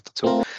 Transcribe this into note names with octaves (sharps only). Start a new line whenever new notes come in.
A3 C4 F4 A#4